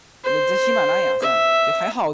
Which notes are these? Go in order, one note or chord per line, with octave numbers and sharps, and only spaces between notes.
C5
E5